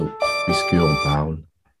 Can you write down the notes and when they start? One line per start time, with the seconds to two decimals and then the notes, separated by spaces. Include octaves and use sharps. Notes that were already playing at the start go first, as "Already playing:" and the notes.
Already playing: A4
0.21 D5 D6
0.49 G4 D6
0.78 A4 D6